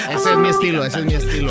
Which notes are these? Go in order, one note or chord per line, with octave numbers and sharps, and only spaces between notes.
G4
A4
G4